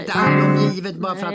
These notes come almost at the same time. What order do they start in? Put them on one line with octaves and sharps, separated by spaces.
F#3 G#3 C4 D3